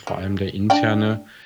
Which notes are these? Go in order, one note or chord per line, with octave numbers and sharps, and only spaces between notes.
G#3
D4 D5 G5